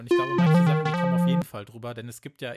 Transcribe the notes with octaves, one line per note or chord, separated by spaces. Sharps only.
F4
F3
D#3
F3
D#3
D#3
F3